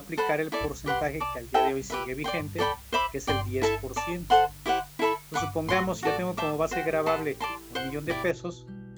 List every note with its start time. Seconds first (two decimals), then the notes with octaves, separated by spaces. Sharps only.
0.17 A4 C5 F#5 B5
0.52 E4 A4 D5
0.86 G4 B4 F#5 C6
1.20 D5 A5 D6
1.54 E4 A4 E5 G5
1.90 G4 B4 E5
2.24 D5 G5 C6
2.58 A4 D5 G5 B5
2.92 C5 E5 B5 D6
3.27 D5 G5 C6
3.62 E4 A4 E5 A5
3.96 D5 A5 D6
4.30 A4 C5 F#5 C6
4.66 E4 G4 C5 F#5
4.99 E4 A4 E5 B5
5.34 B4 F#5 B5 D6
5.69 F#4 C5 F#5 C6
6.03 F#4 A4 D5
6.37 C5 E5 A5 D6
6.71 F#4 C5 G5
7.06 B4 F#5 A5 C6
7.40 D5 A5 C6
7.75 C5 F#5 C6
8.10 E4 G4 D5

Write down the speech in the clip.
aplicar el porcentaje que al día de hoy sigue vigente, que es el 10%. Entonces, supongamos yo tengo como base grabable un millón de pesos,